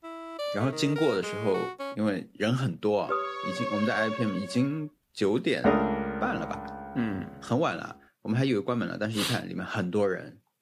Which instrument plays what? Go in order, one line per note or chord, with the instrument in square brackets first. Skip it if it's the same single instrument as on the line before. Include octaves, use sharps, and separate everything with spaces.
[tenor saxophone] E4
D5
A3
D#3
A#4
G#3
F#4
C#4
[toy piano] G4 B4 D#6 [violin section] C#5
[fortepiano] C#2 A3 D4 A#4 F5 D#6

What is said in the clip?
然后经过的时候，因为人很多啊，已经我们在 IPM 已经九点 半了吧，嗯，很晚了，我们还以为关门了，但是一看里面很多人，